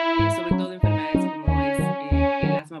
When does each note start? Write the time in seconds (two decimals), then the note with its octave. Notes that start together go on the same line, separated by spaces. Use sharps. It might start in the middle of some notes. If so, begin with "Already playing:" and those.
Already playing: E4
0.19 G#2
0.51 F#3 C#4
0.82 G#2 D#4
1.14 F#3 C#4
1.47 D#2 C#4
1.78 D#3 F#3
2.10 D#2 C#4
2.43 D#3 F#3